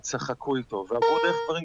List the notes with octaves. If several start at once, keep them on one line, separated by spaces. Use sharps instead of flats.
A#4